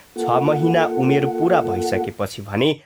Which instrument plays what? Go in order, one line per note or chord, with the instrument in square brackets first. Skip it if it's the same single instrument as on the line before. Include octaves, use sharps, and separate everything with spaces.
[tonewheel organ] A#3 F4 A4 F#5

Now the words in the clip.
छ महिना उमेर पुरा भइसकेपछि भने